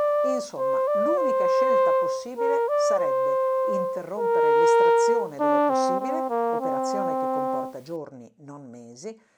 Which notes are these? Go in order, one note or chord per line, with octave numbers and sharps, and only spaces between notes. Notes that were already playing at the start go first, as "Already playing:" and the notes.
Already playing: D5
C5
D5
C5
A#4
D5
C5
A#4
D4
C4
C4
A#3
C4